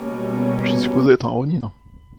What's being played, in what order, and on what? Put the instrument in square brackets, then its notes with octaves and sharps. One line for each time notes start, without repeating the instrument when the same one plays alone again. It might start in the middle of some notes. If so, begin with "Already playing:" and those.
Already playing: [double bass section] C#2 B2 G3 A#3 C#4
[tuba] B3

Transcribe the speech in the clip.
Je suis supposé être un Ronin.